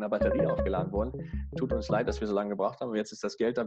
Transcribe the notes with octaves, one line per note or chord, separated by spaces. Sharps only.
C#2 C#5
C5
C#3 E3 C#5
C5
C#2 C#5
C#3 E3
C#2
C#3
E3
C#2
C#3 E3
C#2 C5
C3 D#3 F#3 E4
C#2 G#4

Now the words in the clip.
der Batterie aufgeladen wurden? Tut uns leid, dass wir so lange gebraucht haben, aber jetzt ist das Geld da.